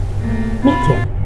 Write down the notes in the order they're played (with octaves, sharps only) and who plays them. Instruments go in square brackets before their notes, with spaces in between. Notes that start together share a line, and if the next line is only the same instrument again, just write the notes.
[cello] A3 A#3
[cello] B2 F4 [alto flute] B5